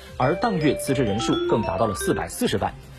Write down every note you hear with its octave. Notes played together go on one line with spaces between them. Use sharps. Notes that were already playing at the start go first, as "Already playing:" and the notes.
D5
A#4
D5
D5
G5
E4
F4
A#5
E5
D6
G4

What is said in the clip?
而当月辞职人数更达到了四百四十万。